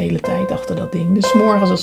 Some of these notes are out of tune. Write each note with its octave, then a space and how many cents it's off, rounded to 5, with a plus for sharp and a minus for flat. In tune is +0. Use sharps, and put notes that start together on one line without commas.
C5 -15
C5 -10